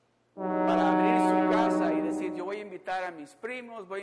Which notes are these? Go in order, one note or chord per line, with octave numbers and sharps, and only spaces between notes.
E2 F#3 G3 D#4